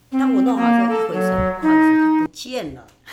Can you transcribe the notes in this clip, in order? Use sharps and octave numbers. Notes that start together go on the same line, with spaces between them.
C4
A#3
A4
F#3
D#4